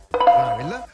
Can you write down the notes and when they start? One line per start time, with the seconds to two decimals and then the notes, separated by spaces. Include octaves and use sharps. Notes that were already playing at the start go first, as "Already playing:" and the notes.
0.14 B4
0.20 B5
0.27 F5